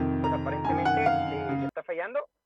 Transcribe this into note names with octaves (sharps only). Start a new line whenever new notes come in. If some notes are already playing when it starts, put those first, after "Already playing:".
Already playing: F2 C3 D#3
A#5
F#2 D#3 G#5
F#5
F5
C#3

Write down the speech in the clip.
pues aparentemente le, está fallando